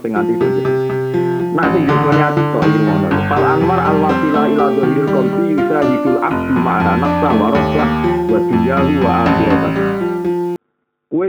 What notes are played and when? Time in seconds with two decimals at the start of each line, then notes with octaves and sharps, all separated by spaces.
0.16 F3
0.41 C3
0.65 C3
0.89 C3
1.14 F3
1.39 F3
1.63 A1
1.89 D3
2.12 D3
2.37 D3
2.62 D#3
2.87 G2
3.11 G1
3.36 C3
3.61 F2
3.85 G3
4.09 C4
4.34 A3
4.58 G4
4.83 D#3
5.07 G3
5.33 G3
5.58 F4
5.82 D4
6.06 F4
6.31 F1
6.56 F2
6.80 F2
7.05 D4
7.30 A3
7.55 D#2
7.79 A#3
8.04 F3
8.29 F3
8.53 F2
8.77 F2
9.01 F2
9.26 A1
9.50 A1
9.76 G3
10.01 F3
10.25 F3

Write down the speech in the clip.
sing nganti tok jero. Nak sing jabone ati tok iki rungokno iki. Fal anwar al wasilah ila dhahiril qalbi yusahidul abdu ma'aha nafsah wa rabbah wa dunyahu wa akhiratahu. Kowe